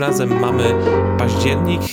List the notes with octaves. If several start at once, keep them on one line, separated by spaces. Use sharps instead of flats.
G3 F#4
F#4
G4
F#1
A#4
A#4
F#1 G4
F#1